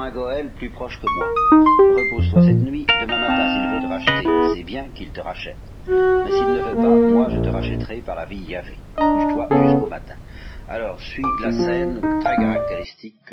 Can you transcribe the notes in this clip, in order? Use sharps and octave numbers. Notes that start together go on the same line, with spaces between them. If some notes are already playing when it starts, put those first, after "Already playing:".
C#6
A#4
D#6
D#4
C6
G4
C7
F2
F3
A#2
A#4 F5
D#4 F5
C4 A5
C#3 B4 D#5
B3 E4 G#4
F#4
G4
A#3
A#1
D4 D#5 A#5
C#3 B3 G#4 A4
D6
A#2
F3
D#4
F5
A2
D5